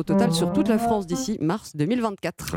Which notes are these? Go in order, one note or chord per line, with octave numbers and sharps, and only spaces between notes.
G3
E3
F3
G3
A3
A#3
C4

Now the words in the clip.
au total sur toute la France d'ici mars 2024.